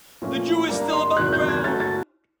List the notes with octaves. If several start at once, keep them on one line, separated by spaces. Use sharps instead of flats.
A#2 F3 A3 C#4
G3 A#3 D4 A#5
C6
E2 C3 D#3 F#3 F#6
G6
G#6
A3 C#4 F#4 A4 A6
A6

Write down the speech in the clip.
The Jew is still above ground.